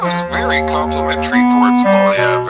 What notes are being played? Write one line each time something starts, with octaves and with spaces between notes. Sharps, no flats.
F3
D#2
D#2
D#2
B3
G3
B2